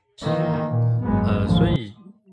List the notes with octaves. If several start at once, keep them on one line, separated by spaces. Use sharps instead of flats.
D#3 E3 A#3
A#2
G#1 F#2 G#3 B3
A#1 D#2 A2 D3 F3